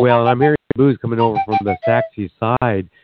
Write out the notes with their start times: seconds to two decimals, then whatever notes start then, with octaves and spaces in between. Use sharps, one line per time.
0.09 A#5
0.26 G5
0.41 G5
1.19 A#5
1.35 G5
1.52 G5
1.67 F#5
1.83 E5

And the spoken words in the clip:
Well, and I'm hearing boos coming over from the Sachse side